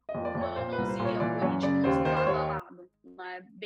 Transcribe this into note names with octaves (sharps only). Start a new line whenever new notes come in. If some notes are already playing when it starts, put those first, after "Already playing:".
D#5
F2
D5
F2
C#5
A#2 C5
B4
C2
C5
A#2
C#5
E3 D5
F#2 C#5
C#3 D5
D#2 C5
D#3 C5
C5
D#2 C#5